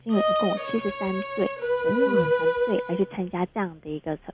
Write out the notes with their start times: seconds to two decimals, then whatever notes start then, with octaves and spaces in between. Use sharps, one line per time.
0.11 D#5
0.60 C#5
1.58 B4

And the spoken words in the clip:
今年一共有七十三队。的青年团队来去参加这样的一个